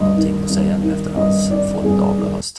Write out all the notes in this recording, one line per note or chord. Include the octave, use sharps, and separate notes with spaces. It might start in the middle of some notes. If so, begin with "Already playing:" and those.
Already playing: G2 D#5
D#3
G2
D#3
G2 D#5
D#3 D5
G2 G#4
D#3